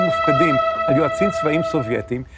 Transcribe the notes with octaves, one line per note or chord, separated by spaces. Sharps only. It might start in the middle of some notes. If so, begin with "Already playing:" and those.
Already playing: E5
E5